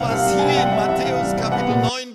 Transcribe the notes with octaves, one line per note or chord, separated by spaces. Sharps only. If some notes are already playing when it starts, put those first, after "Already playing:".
Already playing: C3 D#3 G3 F5 F#5
C3 F5
G3
C3 G#5
G5
G3 F#5
C3 E5
E3 E5
C3 F5
G3
C3
B3 F#5
A#2